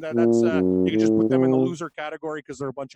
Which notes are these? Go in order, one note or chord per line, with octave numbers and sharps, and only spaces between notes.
A#2
F#2
A2
C3